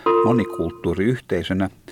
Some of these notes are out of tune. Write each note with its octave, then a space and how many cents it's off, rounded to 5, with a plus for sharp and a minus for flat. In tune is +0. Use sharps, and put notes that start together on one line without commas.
F4 +0 A4 +45 C6 +0